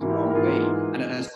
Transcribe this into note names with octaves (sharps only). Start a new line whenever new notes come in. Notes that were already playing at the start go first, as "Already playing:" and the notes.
Already playing: G#2 E3 A#3
E4 G4
A#4
G#2 E3 A#3 F4 G#4